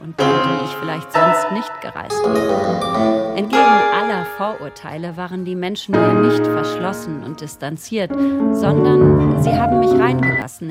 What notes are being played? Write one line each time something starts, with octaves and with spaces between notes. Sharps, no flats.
C#3 C4 F4
B4 E5 A5 A#5
G#4
A1
D#5
G2
F2
D6
A2
G#4 A#4 D5
A#2 D#4 G#4
C#4
A3
D3
F#4
D2
F1
F5
F#4
C3
B6